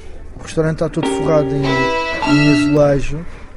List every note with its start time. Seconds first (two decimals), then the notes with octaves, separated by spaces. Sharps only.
1.03 C#4 G4 A#4
1.61 E4 B4
2.22 D4 E5 A5 F6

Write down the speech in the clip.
O restaurante está todo forrado em, em azulejo,